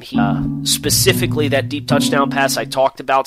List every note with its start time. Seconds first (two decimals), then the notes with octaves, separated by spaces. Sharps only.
0.14 D2 A#3 C#4
0.84 D1 B1
1.08 D1 A#1 B2
1.90 C#3 A#3 B3 C#4